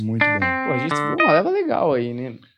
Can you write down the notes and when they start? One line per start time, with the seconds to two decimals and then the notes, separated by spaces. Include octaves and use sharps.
0.21 D4
0.42 C4
0.91 D3
1.20 D#5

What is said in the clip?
Muito bom. Pô, a gente viu uma leva legal aí, né?